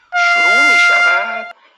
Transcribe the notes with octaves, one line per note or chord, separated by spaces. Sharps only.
F5